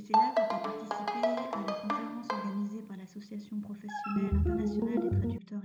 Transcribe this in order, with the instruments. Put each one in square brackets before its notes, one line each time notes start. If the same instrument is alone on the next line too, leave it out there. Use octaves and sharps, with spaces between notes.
[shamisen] A5
E5
F4
D3
G#3
G#4
E5
C4
E3
D#5
D4
C5
[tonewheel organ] G#5
E6
G3
D#2
F4
G#3
A#3
F4
G2
A#3